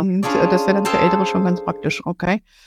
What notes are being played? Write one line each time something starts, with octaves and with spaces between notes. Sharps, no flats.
C#4 D4 F4 G#4 D5
G#4 A4 C5 F5 G5 A5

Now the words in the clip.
Und äh, das wäre dann für Ältere schon ganz praktisch, okay.